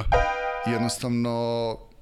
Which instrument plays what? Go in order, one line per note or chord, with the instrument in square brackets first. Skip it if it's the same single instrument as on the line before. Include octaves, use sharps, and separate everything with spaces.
[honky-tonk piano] B4 D#5 F5 G5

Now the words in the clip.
jednostavno